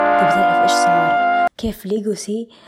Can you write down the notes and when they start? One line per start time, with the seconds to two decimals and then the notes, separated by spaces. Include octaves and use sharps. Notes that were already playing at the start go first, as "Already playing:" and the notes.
Already playing: G#3 D4 F4 F5
0.32 B3 D4 F4
1.14 G#3 C4 F4